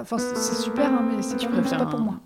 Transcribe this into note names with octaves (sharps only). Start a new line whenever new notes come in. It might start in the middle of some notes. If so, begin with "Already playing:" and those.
B3
A3
A#3
C4
B3
C#4
C4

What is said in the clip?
Enfin, c'est super, hein, mais c'est pas, pas pour moi.